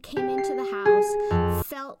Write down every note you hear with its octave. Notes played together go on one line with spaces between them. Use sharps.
G4
C7
G#4
F2